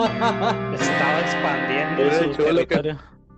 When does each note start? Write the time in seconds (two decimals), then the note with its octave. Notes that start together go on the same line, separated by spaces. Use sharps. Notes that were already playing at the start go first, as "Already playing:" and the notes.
0.06 B1 A#2 G3 E5
0.80 D3 F3 C#4 D#4 F4 G4 B4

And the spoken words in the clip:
Estaba expandiendo Era su el cholo que- territorio.